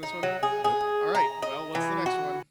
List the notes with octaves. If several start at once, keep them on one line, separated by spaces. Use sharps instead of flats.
D#4
F#3
G#4
G#4
A#5
D#5
E3
F#4